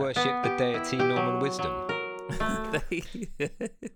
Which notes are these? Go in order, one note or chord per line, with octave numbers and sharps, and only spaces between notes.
B3
G4
E4
G4
F#3
F#3
A#4
A3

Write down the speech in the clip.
worship the deity Norman Wisdom? they